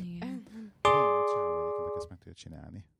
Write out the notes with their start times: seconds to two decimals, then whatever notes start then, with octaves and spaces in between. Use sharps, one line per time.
0.85 G#4 D5 C6 D6